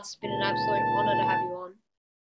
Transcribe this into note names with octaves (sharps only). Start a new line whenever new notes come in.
C#2 A#2 D#3 B3 A5